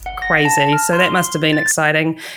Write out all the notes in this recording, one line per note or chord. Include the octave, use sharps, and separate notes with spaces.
F#5
A#6
A5
F6
C6
A6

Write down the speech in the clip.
crazy. So that must have been exciting